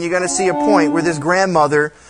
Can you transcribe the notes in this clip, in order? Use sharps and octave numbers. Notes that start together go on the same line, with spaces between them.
F4
C#4
F#5
D4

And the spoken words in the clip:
You're going to see a point where this grandmother,